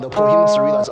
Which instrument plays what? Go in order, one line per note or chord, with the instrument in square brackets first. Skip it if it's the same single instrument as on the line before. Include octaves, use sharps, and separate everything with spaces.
[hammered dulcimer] G#3